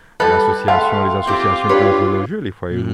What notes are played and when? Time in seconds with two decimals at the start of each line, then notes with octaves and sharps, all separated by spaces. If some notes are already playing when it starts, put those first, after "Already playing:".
0.20 G3 A4 B4 B5 F#6
0.68 A3 F5 G5 C6
1.27 C4 F4 G4 D6
1.69 D4 G4 B4 C#5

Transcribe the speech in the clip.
l'association, les associations qui ont joué le jeu, les foyers Mhm.